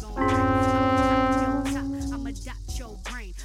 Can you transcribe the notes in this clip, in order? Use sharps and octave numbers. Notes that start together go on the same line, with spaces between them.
F2 G#2 C4 C#4